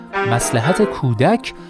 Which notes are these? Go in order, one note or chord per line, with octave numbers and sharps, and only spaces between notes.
G3
G2 D#3 E3 A#3 G#4 E5
F#3 B3 D#4 A4 A#4 F#5
C3 E3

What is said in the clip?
مسلحت کودک